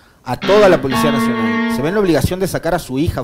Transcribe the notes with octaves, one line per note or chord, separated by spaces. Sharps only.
G3 C4
A3 A#3 A4 G#5